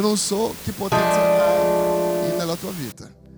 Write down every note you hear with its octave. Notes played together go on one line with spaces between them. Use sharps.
F3 G#3 A3 D4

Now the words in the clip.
non so che potenza hai nella tua vita.